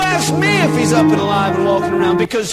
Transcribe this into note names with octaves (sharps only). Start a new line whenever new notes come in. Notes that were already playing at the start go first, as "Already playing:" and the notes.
Already playing: D#3
G#4
D#3
G#3
D#3
D#3
D#4
D#4
G#3
F4
G#3
F4
F3